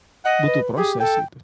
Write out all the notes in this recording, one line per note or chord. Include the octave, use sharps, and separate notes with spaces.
D#5 F#5
B4
G4 G#4
A4 G5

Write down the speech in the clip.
butuh proses gitu.